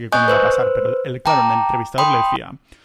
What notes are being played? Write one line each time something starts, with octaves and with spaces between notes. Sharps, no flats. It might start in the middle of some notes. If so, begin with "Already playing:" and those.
D#5 G#5 C#6 D#6 F#6 G6
B4 C5 E6
G5 A5 A#5 D6
G5 B5 C6 D#6